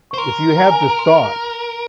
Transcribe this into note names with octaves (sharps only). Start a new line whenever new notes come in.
C#6
C5
A#4 C6
A#5
G#5
A#5
C6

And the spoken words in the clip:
if you have the thought